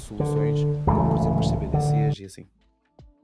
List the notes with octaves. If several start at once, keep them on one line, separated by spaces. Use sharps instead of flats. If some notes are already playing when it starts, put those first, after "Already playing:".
D3
D1 C#2 E3 A3
D3